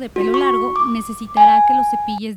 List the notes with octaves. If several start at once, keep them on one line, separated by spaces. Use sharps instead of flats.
F#4
C#6
D6
G#5